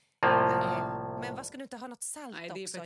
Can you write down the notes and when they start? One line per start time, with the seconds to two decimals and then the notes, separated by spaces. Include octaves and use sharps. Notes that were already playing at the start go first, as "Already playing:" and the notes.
0.23 C2 A2 F3 A#3